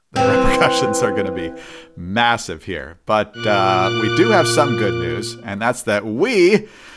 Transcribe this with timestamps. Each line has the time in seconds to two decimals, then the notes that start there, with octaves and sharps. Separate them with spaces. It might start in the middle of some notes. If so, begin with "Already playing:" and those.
0.16 E3 C4
3.36 A#2 D6 F#6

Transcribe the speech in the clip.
The repercussions are going to be massive here. But uh, we do have some good news, and that's that we